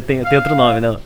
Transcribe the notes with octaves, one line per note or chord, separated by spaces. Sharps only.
F5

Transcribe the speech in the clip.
Tem, tem outro nome, né?